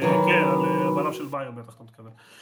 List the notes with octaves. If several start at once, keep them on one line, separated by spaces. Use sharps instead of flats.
D#3 E3 F#3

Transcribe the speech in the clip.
כן, על הבעלם של בייר בטח אתה מתכוון.